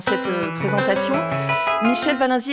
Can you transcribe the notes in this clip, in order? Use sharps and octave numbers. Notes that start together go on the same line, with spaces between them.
C4 B4
G3
E3
C#3
B4
C4 C5
G3 C#5
E3 E5
C#3 E5
B4 E5
G#4 E5
F4 F5
C4 F5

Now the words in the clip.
cette présentation. Michel Valenzy